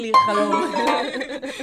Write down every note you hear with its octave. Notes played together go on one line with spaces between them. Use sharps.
C6
D4 D#5 D6
G#4 B5 E6
D5 A#5
F3 A#3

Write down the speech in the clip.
לי חלום.